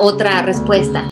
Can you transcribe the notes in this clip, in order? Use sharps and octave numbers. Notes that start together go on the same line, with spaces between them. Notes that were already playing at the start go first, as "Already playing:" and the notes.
Already playing: G3
C#3
B3
D2
C#3